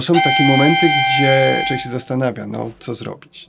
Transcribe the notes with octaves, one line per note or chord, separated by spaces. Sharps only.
G5 C7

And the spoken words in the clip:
są takie momenty, gdzie człowiek się zastanawia, no, co zrobić.